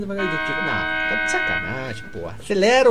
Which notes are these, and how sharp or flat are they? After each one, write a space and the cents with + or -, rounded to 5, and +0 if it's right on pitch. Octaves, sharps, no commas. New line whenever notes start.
D#4 +25 F#5 +20 C#6 -45